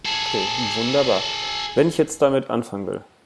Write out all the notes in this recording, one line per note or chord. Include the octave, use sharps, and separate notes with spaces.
G#4 A4